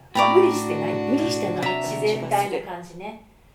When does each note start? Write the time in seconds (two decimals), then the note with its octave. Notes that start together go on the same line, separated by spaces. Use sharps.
0.15 A2 D4 F#4 D5 G5 A#5 B5 C#6
1.63 C3 E5 A#5